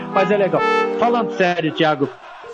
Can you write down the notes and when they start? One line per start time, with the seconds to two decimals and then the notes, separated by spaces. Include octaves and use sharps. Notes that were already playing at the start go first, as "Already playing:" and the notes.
Already playing: E3 G3 B3
0.13 G#4
0.56 G3 A#3 D4 G4 A4 A#4